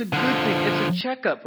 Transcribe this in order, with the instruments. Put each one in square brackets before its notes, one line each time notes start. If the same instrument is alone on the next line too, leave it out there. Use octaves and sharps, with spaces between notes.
[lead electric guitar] D3 F3